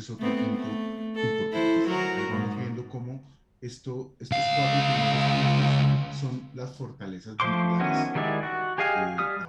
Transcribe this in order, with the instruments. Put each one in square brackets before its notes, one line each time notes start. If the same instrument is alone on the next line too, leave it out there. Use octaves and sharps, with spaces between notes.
[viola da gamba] A3 B3 C4
A3
A4
E4 A4 C5
F#3 F#4 A#4
G#2
[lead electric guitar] C#2 F5
[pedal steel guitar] F3 A3 C5 C6 D6
D#3 B3 C#4 E4 F#4
D#3 G3 G#3 E4 D5
F#4
G4 G#4 D#5 F5 G#5
G3 D#6 F6